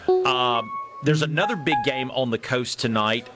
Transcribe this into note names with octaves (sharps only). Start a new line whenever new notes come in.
F#4
C#6
D#3
G#5
G#5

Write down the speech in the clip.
Uh, there's another big game on the coast tonight.